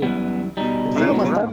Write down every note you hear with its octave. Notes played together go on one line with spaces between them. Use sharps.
F#2 E3 G3 B3
B2 G3 D#4
B2 F#3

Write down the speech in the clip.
ahí. Decilo Sí, más sí. tarde.